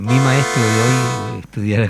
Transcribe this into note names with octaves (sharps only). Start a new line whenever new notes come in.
A3 B3 F4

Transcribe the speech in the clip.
mi maestro de hoy estudiara